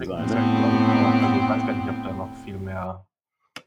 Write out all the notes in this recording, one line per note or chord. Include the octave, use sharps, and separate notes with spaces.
A2 B3 C4